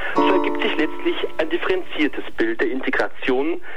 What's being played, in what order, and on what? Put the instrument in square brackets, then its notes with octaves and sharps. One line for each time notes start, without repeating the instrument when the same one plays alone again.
[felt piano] D4 F4 A4 A#5 B5 C#6